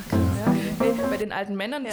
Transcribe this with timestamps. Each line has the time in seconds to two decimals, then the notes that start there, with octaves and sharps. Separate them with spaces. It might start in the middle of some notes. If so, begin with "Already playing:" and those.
0.12 A2 C4 C5
0.47 E3 G3 B3
0.80 A#3 C4 C5
0.98 C#5
1.03 C4 C5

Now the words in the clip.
Ach, krass, ja. okay. nee, bei den alten Männern Ja.